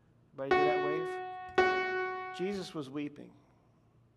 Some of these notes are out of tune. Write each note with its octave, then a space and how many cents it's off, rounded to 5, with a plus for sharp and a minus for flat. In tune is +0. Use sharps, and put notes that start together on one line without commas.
F#4 -5
F#4 +5